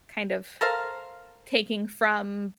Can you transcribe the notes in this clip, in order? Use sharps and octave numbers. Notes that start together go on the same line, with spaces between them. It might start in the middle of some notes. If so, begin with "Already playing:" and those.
A4 A#4 C5 F5